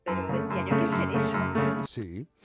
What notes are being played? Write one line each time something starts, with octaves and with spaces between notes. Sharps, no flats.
F#2
C#3 A3
F#2
C#3 A3
F#2
C#3 A3
F#2
C#3 A3